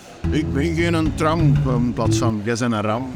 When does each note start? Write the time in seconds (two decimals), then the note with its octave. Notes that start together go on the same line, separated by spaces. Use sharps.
0.24 E2
0.79 G#2
1.06 C#4
1.39 D3
1.55 C#4
2.05 A2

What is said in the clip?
ik ben geen tram, in plaats van, jij bent een ram.